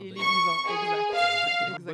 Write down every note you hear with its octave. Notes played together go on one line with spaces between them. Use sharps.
C#6
G#4
F5